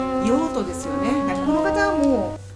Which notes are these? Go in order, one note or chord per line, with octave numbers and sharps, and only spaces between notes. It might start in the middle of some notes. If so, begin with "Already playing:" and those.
Already playing: C4
C#4
D#4